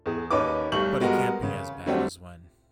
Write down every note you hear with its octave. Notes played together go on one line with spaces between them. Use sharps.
E2 G#4
D#2 C#4 D#4 B4 D6
B1 G3 A3 C#6 G6 F#7
G3 G#3 B3 F#4 A#4
C#3
D3 F#3 G3 A3 C4 D4